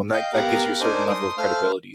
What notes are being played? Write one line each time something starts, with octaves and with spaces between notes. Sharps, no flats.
D#5 F5 G5
B3 G4 A#4 F5 F#5 A#5
D4 D#4 A#4 C5 G#5
C6 D#6
A3 C5 F5 F6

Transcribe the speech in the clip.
And that, that gives you a certain level of credibility.